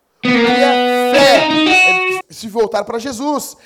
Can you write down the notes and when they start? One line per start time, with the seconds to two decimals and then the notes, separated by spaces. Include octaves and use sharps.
0.25 B3
0.35 A#3
0.44 B3
1.14 D#4
1.19 C#4
1.35 D#4
1.51 D#4
1.66 F#4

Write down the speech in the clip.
O que é fé? É se voltar para Jesus.